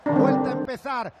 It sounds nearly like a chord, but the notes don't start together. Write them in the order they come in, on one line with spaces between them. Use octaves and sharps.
D4 D#3 D3 C4 G3